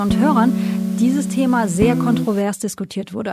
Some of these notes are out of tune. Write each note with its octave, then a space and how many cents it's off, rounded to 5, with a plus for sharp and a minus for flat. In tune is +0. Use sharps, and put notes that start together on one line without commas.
F#3 +25 A3 +0
E3 -5 C4 -40